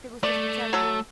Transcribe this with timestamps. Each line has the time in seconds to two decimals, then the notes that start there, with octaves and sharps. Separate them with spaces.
0.23 A3 D5
0.73 F#3 A4